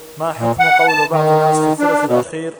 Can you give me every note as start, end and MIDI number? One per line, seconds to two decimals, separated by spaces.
0.38 0.52 46
0.59 0.86 78
0.88 1.06 81
1.12 1.73 51
1.79 2.05 62
2.08 2.20 47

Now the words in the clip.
ما حكم قول بعض الناس في الثلث الأخير